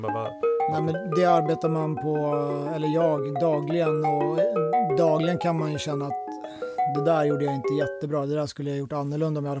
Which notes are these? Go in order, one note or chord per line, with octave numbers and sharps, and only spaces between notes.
D4
D#5
A#4
G5
F#4
C#5
A4
F#5
F#4
A#4
F#4
C#4
C#4
A#4
F#4
D#4
D#4
C5
G#4
F5
F4
D#5
A#4
G5
F4
D5
A#4
F#5
G4
E5
B4
G#5
F#4
C#5
G#4
F#5
D#4
D#5
B4
F#5
G#4
E5
B4
G#5
G4
C#5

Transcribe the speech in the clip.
Bara, bara, Nej, men det arbetar man på, eller jag, dagligen och dagligen kan man ju känna att det där gjorde jag inte jättebra, det där skulle jag gjort annorlunda om jag hade